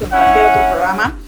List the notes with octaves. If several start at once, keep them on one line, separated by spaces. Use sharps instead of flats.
C#4 E4 F#5